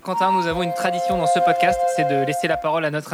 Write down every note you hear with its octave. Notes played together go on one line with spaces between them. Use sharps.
A#5
C5 F5